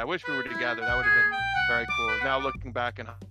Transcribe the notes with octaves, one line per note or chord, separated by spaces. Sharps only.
B4
E4
F#5
G#4
G5
F#5
D6
B4
F#5
D6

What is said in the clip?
I wish we were together. That would have been very cool. Now looking back in